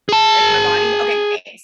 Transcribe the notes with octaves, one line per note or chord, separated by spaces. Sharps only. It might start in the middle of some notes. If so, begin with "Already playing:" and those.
G#4 A5